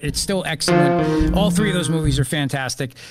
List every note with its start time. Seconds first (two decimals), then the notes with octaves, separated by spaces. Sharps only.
0.08 D#3
0.68 F3
0.98 D#3
1.20 D#3
1.28 F3
1.59 D#3
2.04 C3